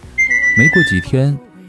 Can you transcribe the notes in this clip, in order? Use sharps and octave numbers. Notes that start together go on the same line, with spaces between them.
C7
B6
B6
B6
A6